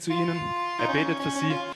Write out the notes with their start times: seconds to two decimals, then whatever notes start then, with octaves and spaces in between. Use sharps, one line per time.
0.10 F4
0.79 D#4
0.88 C#4
1.20 C#4
1.35 C#4
1.50 F4